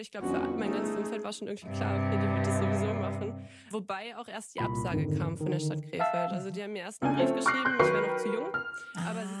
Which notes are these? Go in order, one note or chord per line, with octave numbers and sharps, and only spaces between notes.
G1 F2 C#4 F#4
A3 C#4 D#4 G#4
G2 C3
C2 A#2 B5
F2 G#2 D3 D#3
D3 D#3
E5 F5 A5 E6
C#2 C#3 D4 G#5
F3 A3 C4 C#4
C#6 D6 F6 F#6 A#6 C7
C6 F#6 G6
D#3 F#3 A#4 B4 C#6 C7
F6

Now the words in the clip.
Ich glaube, für mein ganzes Umfeld war schon irgendwie klar, okay, die wird das sowieso machen. Wobei auch erst die Absage kam von der Stadt Krefeld. Also mhm. die haben mir erst einen Brief geschrieben, ich wäre noch zu jung. Ah. Aber sie ah.